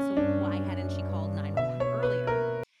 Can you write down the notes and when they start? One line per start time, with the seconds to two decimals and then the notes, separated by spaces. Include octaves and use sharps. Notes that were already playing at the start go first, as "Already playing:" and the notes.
Already playing: C#4
0.16 G2 D4
0.63 F#2
1.09 G2
1.56 B2 E5
1.80 C#5
2.03 B4
2.27 A#4